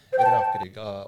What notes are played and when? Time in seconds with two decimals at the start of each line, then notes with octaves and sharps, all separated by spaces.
0.13 C5
0.19 G5
0.24 A5